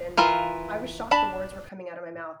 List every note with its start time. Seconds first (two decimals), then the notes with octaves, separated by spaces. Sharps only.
0.17 E3 F4 A#4 F5
1.11 D4 A5 B5